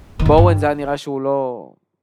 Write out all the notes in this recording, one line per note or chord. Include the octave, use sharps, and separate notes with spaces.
D#3
G#2
A2
G2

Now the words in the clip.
בואוין זה היה נראה שהוא לא...